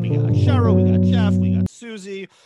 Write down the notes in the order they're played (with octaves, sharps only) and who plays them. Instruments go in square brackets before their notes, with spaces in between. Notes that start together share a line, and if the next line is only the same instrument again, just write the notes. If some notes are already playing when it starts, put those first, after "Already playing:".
Already playing: [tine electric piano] A#2 F3
D3
G2
B3
F#3